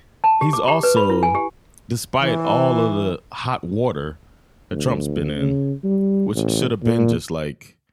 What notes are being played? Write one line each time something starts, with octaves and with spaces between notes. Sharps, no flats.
A5
G4
D6
G4
B4
B5
E4
G#5
G4
E3
D2
C#3
G3
A1
A#2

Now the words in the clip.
he's also, despite all of the hot water that Trump's been in, which should have been just like